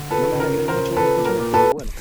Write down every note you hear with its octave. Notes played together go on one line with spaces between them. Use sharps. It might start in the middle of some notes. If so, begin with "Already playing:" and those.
Already playing: D3
F3 A4 B4
C#3
A#4
F3
A#4 C5
C#3
F3 A4 B4
A#2
A#4
A#2
A4 B4